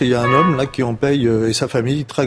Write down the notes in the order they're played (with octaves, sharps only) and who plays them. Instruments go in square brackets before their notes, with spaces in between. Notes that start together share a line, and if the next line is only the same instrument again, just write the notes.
[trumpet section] B3 F#4 C#5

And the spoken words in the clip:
Et il y a un homme là qui en paye euh, et sa famille très